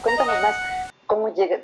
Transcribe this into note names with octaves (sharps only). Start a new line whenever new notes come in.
A#5
D#5
F#5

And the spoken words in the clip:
Cuéntanos más ¿Cómo llega?